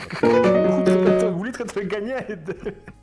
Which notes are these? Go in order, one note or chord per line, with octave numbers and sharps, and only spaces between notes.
A#2 A#4
B4
F#3 D5
D#5
F#3
F#3
F#3 D#5